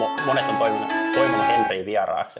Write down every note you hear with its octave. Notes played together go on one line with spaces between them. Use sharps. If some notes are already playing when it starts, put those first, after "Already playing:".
Already playing: C#4 A4
F#4 G#5
C#4
A4
E4 A5
C#4
G#5
G4